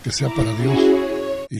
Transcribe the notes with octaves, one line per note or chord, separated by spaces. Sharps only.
E4 A#5 D6
C#4 E4 F#4 G#4
C#5